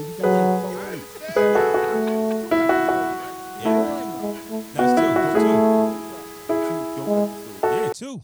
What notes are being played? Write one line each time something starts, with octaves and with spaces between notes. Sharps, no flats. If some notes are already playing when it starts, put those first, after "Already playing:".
Already playing: A4
F#3 G#4 B4
G#3 G#4 B4
F#4 A4
F#4
A3
E4
F#4
F#4
A3 E4
G#3
A3
B3 F#4
E4
F#4
A3 E4 G#4
E4 G#4
G#3
F#4 A4